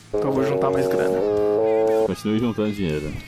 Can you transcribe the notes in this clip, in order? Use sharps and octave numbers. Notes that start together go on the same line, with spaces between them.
G#2
G#2
A2
F#2
G#2
A2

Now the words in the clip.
Então eu vou juntar mais grana. Continue juntando dinheiro.